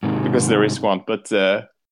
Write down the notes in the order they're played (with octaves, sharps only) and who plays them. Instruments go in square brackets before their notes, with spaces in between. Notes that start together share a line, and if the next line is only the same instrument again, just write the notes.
[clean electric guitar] G#2 C3 D#3